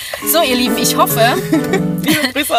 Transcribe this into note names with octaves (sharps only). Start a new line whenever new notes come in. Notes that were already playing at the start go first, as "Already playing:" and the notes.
G#3 D4
C#4
B3 D4 A4
E3
D3 G#3
E3
B3 D4 A4
F#3
E3
F#3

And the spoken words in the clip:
So, ihr Lieben, ich hoffe, Grüße